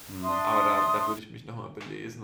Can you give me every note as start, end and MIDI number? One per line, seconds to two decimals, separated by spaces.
0.24 1.11 62
0.24 1.11 76
0.24 1.11 84
0.24 1.11 87